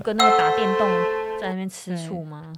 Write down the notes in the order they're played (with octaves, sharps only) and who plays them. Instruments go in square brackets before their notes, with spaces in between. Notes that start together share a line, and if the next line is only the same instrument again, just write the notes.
[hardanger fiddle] A3 C5 [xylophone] F#5 E6